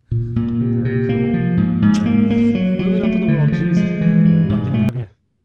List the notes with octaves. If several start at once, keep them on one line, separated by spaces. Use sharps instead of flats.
A#2
A#2
C3
C3
A#3
F3
G#2
G#2
A#3
A#3
F#3
F#3
A3
D3
F3
G#3
E3
G2
G#2
A3